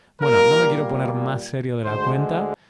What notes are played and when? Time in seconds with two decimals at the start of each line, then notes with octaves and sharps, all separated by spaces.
0.21 A#2 G3 A#3 A#4
1.84 D2 D3 G#3 C5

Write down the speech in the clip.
Bueno, no me quiero poner más serio de la cuenta,